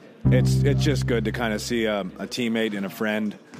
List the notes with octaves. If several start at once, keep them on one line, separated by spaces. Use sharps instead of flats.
C2 C3 G3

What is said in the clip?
it's it's just good to kind of see a, a teammate and a friend.